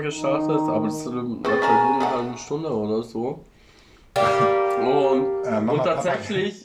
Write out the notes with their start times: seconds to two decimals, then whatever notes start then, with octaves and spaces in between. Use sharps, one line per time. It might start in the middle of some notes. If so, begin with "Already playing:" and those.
0.10 D#3 D#4
1.45 C4 G#4 B4 C5 C#6 A6
1.62 C#4 D4 A#4 G#5 A#5
2.00 A3 D4 F#5
4.16 G3 A#3 G4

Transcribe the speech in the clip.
gestartet, aber das ist nach einer guten halben Stunde oder so. Und, Äh, Mama, und Papa, tatsächlich.